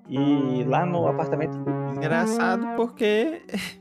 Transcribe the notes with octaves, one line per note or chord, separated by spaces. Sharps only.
C#3
D3
A#2
C#3
C#3
C#3
C#3
A#3
A3
A#3